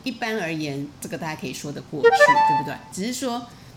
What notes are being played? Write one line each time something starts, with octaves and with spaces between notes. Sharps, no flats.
A#4
G5
D5
B5
A5